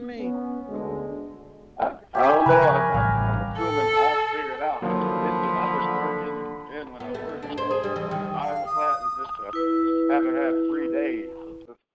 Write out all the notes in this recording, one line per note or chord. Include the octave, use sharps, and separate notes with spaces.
B3 C#4
D2 D3 G#3
G4 C#5 E5 G#5
C#3 F3 A#4 B5 F#6
A1 A2 G3 F5
A4
D3 D#3 F3 F#3 A#3 B5
B3
A3
D2
D4
C5
G#4
G3
E3
D#3
F5
D#6
E4 B4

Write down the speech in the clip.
mean? I, I don't know. I, I'm, I'm assuming I'll figure it out. This is I've been working, and then when I work, I go to Bible classes. Just uh, haven't had free days. So just